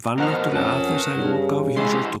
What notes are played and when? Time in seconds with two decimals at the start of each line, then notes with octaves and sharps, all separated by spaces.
0.18 B2 F3 A#4 F#5 F6
0.52 F2 C#4 B4 A5
1.17 G2 C#3
1.77 E3 G#3 E4 G4 C6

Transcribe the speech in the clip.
vann náttúrulega að þessari útgáfi hjá Sört